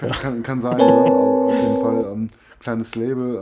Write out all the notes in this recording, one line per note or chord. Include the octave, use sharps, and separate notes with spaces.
C4 A#4 B4 C#5 G#5 A5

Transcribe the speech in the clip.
Kann, Ja. kann, kann sein, ne? Au- Auf jeden Fall. Ähm, kleines Label.